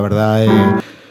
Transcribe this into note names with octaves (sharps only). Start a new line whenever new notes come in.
A2 G3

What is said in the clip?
verdad... Eh,